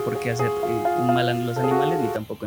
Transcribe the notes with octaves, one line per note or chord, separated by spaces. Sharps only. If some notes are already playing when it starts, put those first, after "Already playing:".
Already playing: F4 F#4 G#4
G#4
G#4
F4
F4
F4
A4
G#4
F#4
G#4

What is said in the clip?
por qué hacer eh, un mal a los animales ni tampoco